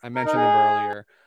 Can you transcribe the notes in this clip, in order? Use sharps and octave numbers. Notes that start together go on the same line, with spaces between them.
A#4
D#4
G#4